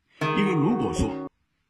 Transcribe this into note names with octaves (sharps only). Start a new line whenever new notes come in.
D#3 G#3
F#4
F#4
C#4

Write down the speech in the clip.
因为如果说